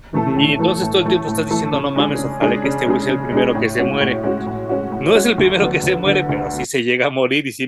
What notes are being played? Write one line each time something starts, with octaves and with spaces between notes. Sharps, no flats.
E3 A3 E4 A4
A2
E3 A3 E4 A4
A2
E3 A3 E4 A4
A2
E3 A3 E4 A4
C#3
G#3 D4 G#4
C#3
G#3 D4 G#4
C#3
G#3 D4 G#4
C#3
G#3 D4 G#4
A2
G#3 C#4 F#4
A2
G#3 C#4 F#4
A2
G#3 C#4 F#4
A2
G#3 C#4 F#4
D2
D3 F#3 B3
D2
D3 F#3 B3
D2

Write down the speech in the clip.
Y Ujú. entonces todo el tiempo estás diciendo, no mames, ojalá que este güey sea el primero que se muere. No es el primero que se muere, pero sí se llega a morir y sí